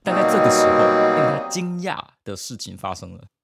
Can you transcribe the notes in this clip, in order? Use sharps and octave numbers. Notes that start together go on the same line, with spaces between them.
B2 F#3 G3 A#3 C4 D#4